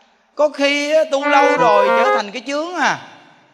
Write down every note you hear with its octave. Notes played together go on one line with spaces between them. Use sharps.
D4
B4
E3 B4
C5
A#3
G#4